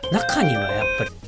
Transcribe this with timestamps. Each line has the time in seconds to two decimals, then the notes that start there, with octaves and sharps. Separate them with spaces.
0.04 C5 G7
0.16 F5
0.23 G6
0.29 G5
0.43 F5 D7
0.55 D5
0.62 G6
0.69 C5
0.82 C5 D#7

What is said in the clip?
中にはやっぱり